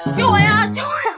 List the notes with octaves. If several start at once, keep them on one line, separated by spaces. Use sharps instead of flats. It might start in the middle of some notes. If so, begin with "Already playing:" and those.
C#3
G2
F#2
D3
G#2